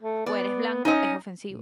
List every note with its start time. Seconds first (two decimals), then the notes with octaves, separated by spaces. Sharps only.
0.02 A3
0.26 B3 D5
0.85 C#4 D#4 D#5